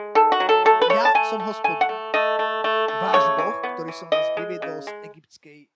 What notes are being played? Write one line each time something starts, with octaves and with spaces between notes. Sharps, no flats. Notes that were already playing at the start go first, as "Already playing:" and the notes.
Already playing: G#3
D#3 A4
F#4
F#3
A4
A3 A4
B4
A3 C#5
A5
A3 G#5
A3
A3 G#5
F#5
A3
A3 D#5
A3
A3
A3
C#3 C#5
E3
B3
E3
E3 D#5
G#3
C#3
G#3